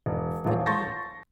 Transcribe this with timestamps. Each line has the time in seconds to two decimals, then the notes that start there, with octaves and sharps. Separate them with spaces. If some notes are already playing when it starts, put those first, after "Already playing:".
0.06 E1
0.45 D#1 A1 F4 C#5
0.66 A5 C6 C#6 G6 A6 A#6